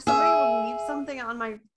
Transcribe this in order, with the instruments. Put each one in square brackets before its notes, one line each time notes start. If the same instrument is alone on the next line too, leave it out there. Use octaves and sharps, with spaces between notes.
[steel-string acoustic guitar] G#4 E5